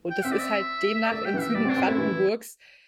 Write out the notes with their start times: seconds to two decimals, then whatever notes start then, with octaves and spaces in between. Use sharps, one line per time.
0.10 G5
0.24 C4 E5
0.32 D5
0.39 E5
1.06 D5
1.11 A3 E5
1.26 G5
1.34 E3
1.40 E5
1.55 G3 D5
1.65 C4
1.70 D4
1.77 C4
1.84 A3 E4
1.98 E3